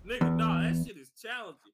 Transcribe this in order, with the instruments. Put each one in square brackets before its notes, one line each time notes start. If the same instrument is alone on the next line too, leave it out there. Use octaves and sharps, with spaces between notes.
[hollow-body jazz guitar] E2